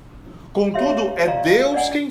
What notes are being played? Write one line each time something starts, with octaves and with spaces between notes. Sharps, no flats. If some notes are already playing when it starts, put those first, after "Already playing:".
G4 C#5 E5 F5 C6
D5 D#5 F5 A#5 C#6
D#5
D5 D#5 F#5 G#5